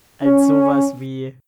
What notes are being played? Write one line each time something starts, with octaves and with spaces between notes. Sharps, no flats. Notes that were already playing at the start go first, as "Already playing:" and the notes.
C#4